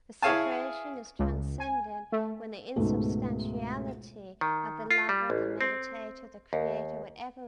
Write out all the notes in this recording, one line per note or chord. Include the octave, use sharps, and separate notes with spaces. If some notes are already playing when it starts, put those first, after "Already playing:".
E4 G#4 C#5 F5 G#5 A5
C#2
G#5
A3
C#2 G#2 B2 G#3 A3 B3
D#3
F4
G3
A1
C4
D#2